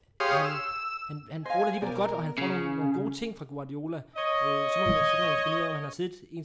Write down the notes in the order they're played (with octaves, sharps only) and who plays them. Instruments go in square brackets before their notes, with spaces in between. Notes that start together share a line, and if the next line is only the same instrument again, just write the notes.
[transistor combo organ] G4 G#4 C#5 F5 C6 D#6
E6
[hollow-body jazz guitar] C5 [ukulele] D#5 F5 [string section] G#5
[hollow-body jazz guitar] B2 [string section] A#4 [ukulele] C5 D5
[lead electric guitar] C#3
[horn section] C#5 D#5